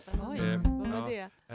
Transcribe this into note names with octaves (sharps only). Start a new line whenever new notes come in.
G#3
F3
C4
A#3